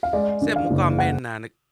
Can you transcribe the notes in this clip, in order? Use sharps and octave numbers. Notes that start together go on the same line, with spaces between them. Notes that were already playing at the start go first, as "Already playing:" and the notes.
F5
G#3 D5
D3
F5
F#1
F#5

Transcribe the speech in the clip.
Sen mukaan mennään.